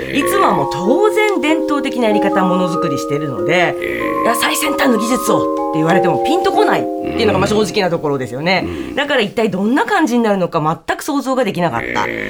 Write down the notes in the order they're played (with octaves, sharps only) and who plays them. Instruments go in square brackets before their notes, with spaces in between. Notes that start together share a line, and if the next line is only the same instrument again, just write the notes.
[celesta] F4 C5 C#6
G#5
A#5
F4 C5
D#4 G4 C5
D#4 G4 C#5 G#5
D#6
C#6
D#4 A#4 C#5 D#6
F4 C5
D#4 A#4 C#5 C6
C#6
C6
C#6
D#4 G4 C#5 D#6
C#6
C6
D#6
D#4 G4 A#4 C#5 C6
G#5
F4 A#4 C#5 G5
G5
D#4 G4 C5 F5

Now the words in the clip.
いつもはもう当然伝統的なやり方ものづくりしてるので、いや、最先端の技術をって言われてもピンとこないっていうのがまあ正直なところですよね。だから一体どんな感じになるのか全く想像ができなかった。